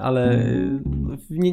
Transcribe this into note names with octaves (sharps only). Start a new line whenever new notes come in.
A#2 A#3 C4
C#4
C#2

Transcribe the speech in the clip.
ale nie,